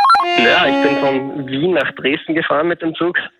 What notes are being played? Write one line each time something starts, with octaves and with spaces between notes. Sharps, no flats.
F4
C#4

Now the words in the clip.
Ja, ich bin von Wien nach Dresden gefahren mit dem Zug.